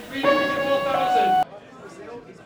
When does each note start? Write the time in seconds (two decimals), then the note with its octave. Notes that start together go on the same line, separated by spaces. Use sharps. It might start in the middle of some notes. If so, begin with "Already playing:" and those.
0.24 C#5
0.59 C#5
0.94 F#5